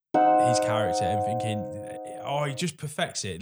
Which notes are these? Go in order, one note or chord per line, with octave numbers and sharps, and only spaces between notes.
D#4 C5 F#5 E6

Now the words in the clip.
his character and thinking, oh, he just perfects it.